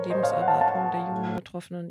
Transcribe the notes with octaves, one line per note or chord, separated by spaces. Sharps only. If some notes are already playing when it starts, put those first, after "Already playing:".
Already playing: A2 A3 A#4 C5 C#5
C5 D#5
C#5 F5
F#5
F5 A5
F5 A5
A2 A3